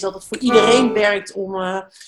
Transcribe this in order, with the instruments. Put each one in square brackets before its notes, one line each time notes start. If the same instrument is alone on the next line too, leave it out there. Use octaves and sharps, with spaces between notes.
[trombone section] D#3 B3 B4 [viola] G3 A4 [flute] D6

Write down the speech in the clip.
Dat het voor iedereen werkt om uh, eh,